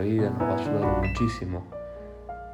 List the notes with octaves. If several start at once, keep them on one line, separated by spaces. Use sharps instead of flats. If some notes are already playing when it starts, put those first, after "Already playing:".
B2
B3 E4 G#5 A#5 E6
D3
D4 F4 F#4 B5
B6 E7
D6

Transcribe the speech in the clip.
vida nos va a ayudar muchísimo